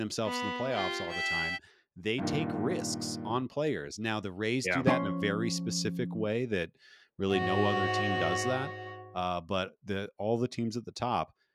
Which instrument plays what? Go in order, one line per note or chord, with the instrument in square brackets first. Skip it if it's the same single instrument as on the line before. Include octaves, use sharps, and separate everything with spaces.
[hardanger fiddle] B3
F4 G4
E5 G5
[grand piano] G2 A#2 D#3
[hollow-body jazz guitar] F3 C#4 G5 C6
[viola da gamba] G#2 F#4 C#5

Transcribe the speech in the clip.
themselves in the playoffs all the time, they take risks on players. Now, the Rays yeah. do that in a very specific way that really no other team does that. Uh, but the all the teams at the top